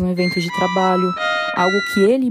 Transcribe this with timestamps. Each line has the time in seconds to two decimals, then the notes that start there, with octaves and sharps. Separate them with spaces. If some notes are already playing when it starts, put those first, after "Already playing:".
0.18 C7
0.51 B5 D6
0.81 E6
1.18 D#5 F5
1.58 F6 B6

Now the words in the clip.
um evento de trabalho, algo que ele